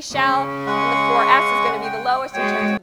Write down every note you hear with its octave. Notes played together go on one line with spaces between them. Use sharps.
C#3
G#3 F#5 C#6
G5
G#3 F#4 C#5 G5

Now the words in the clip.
shell, and the 4s is going to be the lowest in terms of